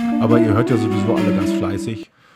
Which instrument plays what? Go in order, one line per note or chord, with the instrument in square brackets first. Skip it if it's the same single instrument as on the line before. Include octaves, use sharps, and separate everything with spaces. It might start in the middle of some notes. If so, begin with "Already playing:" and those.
Already playing: [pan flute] A#3
[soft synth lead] D4
[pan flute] D4 [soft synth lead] E4
[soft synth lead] E4
[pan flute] B3 [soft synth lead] F#4
[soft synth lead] F#4
[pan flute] G3
[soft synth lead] E4
[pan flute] F#3
[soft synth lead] D4
[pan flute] G3 [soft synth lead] E4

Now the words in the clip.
Aber ihr hört ja sowieso alle ganz fleißig.